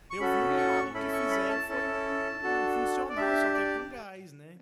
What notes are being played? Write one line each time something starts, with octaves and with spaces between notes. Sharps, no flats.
C#6
C#4 F#4 A4 B5
C#6
C#4 E4 A4 B5
C#6
B5
A5
C#4 E4 A4
D4 F#4 A4
D5
D4 G4 E5
D5